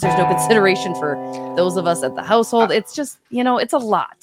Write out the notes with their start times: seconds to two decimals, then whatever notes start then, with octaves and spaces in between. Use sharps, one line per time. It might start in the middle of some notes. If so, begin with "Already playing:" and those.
0.03 C3 D#3 B4 D#5 F#5 A5 D#7